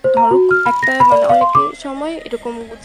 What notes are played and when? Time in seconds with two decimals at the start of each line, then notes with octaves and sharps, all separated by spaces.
0.04 C5
0.17 A#5
0.31 F#4
0.51 F6
0.66 B5
0.83 A#6
1.00 B5
1.12 D5
1.29 F5
1.41 C6
1.55 D6